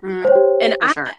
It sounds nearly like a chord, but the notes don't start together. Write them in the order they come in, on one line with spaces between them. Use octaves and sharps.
C5 C#5 G5 G4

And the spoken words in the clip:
Mm-hmm. And I, sure.